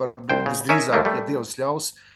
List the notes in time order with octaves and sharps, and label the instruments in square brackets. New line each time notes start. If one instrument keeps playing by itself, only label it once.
[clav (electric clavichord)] C2 C5 G5
C#3
C#4 D#4 A#4 C#5 E5 G#5
D#2 A3 A#3
G3 A3